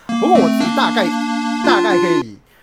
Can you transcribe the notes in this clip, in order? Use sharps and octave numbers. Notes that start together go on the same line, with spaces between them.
A#3
A3 C4
A#3 D4
D4 F4
D4 F4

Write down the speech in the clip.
不过我自己大概大概可以